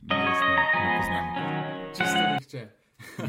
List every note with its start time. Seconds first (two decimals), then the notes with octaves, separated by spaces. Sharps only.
0.11 F#3 C#4 D#5
0.27 C#5
0.42 D#5
0.58 A#5
0.73 F3 G#3 B3 G#5
1.36 D#3 F#3 C#4
2.00 F3 G#3 C#4 F#5
2.16 F#5